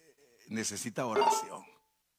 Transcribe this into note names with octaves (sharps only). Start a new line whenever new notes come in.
G#4
A#5
A5
A4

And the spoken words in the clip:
necesita oración.